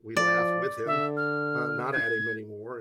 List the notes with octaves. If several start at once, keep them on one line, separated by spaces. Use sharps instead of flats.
F3 D5
D3 E5
F6
G#6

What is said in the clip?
we laugh with him. Uh, not at him anymore.